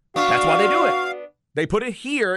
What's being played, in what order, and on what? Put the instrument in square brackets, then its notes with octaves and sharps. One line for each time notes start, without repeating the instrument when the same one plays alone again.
[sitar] B3 D4 [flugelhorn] F#4 [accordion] F5 [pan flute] C#6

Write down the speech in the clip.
That's why they do it. They put it here.